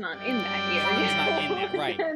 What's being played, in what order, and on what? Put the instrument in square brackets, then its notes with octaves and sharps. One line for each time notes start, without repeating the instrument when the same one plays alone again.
[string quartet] F#2 G3 D5 G5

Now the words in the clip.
not in that year. Han's not in that, right?